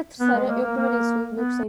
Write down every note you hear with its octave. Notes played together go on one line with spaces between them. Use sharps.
B3
G#3
A#3
A#3
A#3
B3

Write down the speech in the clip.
a terceira, eu a primeira e a segunda eu gostei